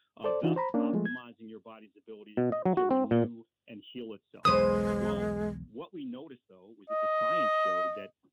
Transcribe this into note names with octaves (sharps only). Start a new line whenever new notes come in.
A4 C5 D5
E3 D4 D#4 F4 F#4
C5 A#5 B5
A#3 C#4 D4
F3 G#3 A3
G#6
B2
D#5
F#3
F#4
C4
A#2
E1 B1 E2 G#3 B4 C5 D#6
D#5